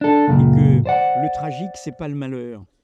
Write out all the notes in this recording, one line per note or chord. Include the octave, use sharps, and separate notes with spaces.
D4 A4
C#2 F#2 A#2
C5 D5 F#5